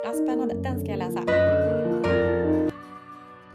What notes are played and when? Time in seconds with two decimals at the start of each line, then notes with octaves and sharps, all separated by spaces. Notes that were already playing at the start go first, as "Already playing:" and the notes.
Already playing: A#4 D5
0.13 D#4
0.31 A#3
0.51 F#2
0.70 D3
0.89 A#3
1.08 F3
1.27 F#2 B4 D#5
1.46 D3
1.66 A#3
1.85 F3
2.04 F2 A#4 D5
2.23 F3
2.43 D#4